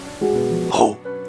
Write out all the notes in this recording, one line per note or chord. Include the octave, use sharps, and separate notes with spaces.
G#3 F#4 G#4
B3
F3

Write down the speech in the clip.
哦，